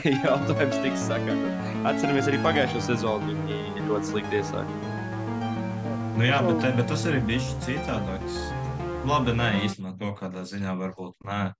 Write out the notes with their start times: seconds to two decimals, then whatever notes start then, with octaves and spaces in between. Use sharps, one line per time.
0.06 G#5
0.12 C#4 G5
0.27 F#3 F5
0.42 A2 C#5
0.56 A3 C#5
0.71 C#4 E5
0.86 F#3 D#5
1.01 A2
1.10 D5
1.16 A3
1.30 C#4 D#5
1.45 F#3
1.59 A2
1.75 A3
1.89 C#4 E5
2.04 F#3 F5
2.18 A2 F5
2.33 A3 G#5
2.44 G2 G5
2.56 F#5
2.62 D#3 G5
2.77 G2
2.92 G#3
3.06 G2 G5
3.21 D#3
3.36 G2
3.51 G#3
3.65 G2
3.80 D#3
3.95 G2
4.09 G#3
4.24 G2 G#5
4.39 D#3
4.53 G2
4.68 G#3
4.83 A2 G#5
4.97 F#3
5.12 A2
5.27 A#3
5.41 A2 G5
5.56 F#3
5.71 A2
5.85 A#3
6.00 A2
6.15 F#3
6.30 A2
6.44 A#3
6.59 A2 G5
6.73 F#3
6.88 A2
7.03 A#3
7.17 D2
7.33 C3
7.47 D2
7.62 F3
7.76 D2 G5
7.92 C3
8.06 D2
8.21 F3
8.36 D2 G#5
8.50 C3
8.65 D2
8.79 F3
8.94 D2
9.09 C3
9.24 D2
9.38 F3
9.53 G3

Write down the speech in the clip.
jautājums tiks sakārtots. Atceramies arī pagājušo sezonu, viņi ļoti slikti iesāka. Jā, Nu jā, bet, te, bet tas arī bija citādāks. Labi, nē, īstenībā kaut kādā ziņā varbūt nē,